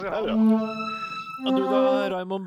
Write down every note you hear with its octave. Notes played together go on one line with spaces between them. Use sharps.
A3
E6
C4